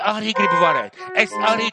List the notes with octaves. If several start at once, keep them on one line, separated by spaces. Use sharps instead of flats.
B4 C5 F#5 G5 A#5 C6
F#4
G#2 G#3 G4 A5 C6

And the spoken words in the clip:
arī gribu varēt, es arī